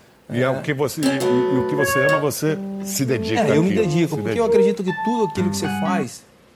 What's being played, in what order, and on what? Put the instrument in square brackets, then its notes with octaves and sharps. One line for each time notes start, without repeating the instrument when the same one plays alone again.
[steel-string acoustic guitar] C4 C#4
F#3 A3 B3
[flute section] C#5
[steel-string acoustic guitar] D#3
[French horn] G3
A3
A3
F3
G#4
A#4
[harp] A5
G2
G#4 F#5
C#4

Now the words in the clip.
E, é. é o que você, e, e, o que você ama, você se dedica. É, eu me dedico, porque dedica. eu acredito que tudo aquilo que você faz